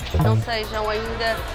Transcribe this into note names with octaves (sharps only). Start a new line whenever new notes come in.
E2
D#3
A2